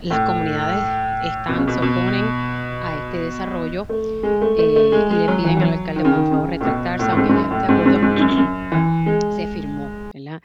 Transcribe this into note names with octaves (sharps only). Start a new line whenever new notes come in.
A2
B2
C#3
B2
B2
A3
G#3
A3
A3
A3
G#3
G#3
F#3
E3
E3
F#3
D#3
C#3
D#3
C#3
A2
B2
A2
A2
G#2
G#2
F#2
A2
G#2
G#2
G#2
F#2
F#2
E3
G#3